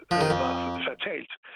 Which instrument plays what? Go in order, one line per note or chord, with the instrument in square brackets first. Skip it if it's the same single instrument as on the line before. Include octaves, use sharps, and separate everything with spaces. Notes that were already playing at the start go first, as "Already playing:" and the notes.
[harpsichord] F3
D#3
F2